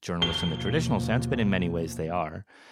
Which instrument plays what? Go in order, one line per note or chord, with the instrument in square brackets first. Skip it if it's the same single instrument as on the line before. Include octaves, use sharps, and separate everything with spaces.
[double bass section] D#2 B2 F3 [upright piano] G7